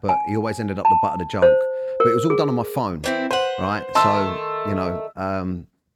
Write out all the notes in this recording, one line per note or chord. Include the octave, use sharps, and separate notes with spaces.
G#5
A5
C5
A#4
G#4
E3 C4 E4
B4 C5 F#5
D#3 A3 A5 C6 E6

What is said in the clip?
But he always ended up the butt of the joke. But it was all done on my phone right? So you know um,